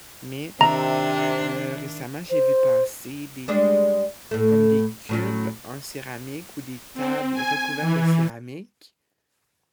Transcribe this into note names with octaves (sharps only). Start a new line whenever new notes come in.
C3 D#3 D4 E5 A#5
C5
G3 G#3 D4
A2 A3
A2 F#3 C#4
C4
G#5
E3